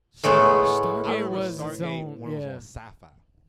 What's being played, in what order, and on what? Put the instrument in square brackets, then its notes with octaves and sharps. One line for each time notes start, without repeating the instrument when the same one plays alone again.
[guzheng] A2 G#3 A3 B3 G#4